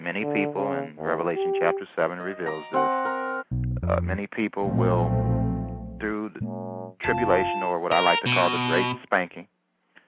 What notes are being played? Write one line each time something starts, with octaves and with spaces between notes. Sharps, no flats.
D3
C#3
D#2
G4
D#5
A#5 D6
C4 F#5
A#4
B1
F2
B1 A#2 F3 A3 C4
F#2 A#2 G#3 A#3
F1 C3 F4 A5
A#4
B2